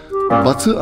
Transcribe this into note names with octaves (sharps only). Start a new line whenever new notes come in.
G4
A#2 C#4